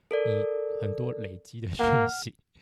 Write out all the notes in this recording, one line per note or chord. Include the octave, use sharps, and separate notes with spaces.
A4 A#4 D5
A#3 F#5 F6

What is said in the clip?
你。很多累积的讯息，